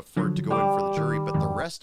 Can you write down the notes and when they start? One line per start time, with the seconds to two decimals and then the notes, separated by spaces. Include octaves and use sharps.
0.16 D3 F3 F#3
0.50 G3 D6
0.97 D#3
1.34 F2 G#2 D#3